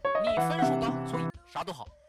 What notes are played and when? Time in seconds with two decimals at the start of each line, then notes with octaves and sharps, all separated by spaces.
0.05 C#5
0.15 D#5
0.27 E5
0.37 E3 F#5
0.59 F#5
0.62 C3 E5
0.88 C3
1.13 E3